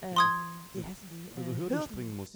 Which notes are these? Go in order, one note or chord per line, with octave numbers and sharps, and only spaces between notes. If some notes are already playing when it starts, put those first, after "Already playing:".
C6 D#6 G#6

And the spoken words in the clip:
Ähm, wie Ja, heißen die? über so Äh, Hürden, springen musst.